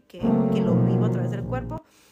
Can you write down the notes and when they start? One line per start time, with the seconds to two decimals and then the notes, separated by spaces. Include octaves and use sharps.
0.21 C#3 F#3 A3 A#3 C4
0.65 B2 D#3 F3 F#3 A#3
1.42 A#1